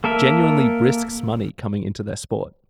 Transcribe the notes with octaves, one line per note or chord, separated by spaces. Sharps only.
A#3 A4 A#4 E5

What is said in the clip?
genuinely risks money coming into their sport.